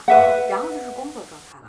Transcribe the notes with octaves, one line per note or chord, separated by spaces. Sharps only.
B4 E5 F#5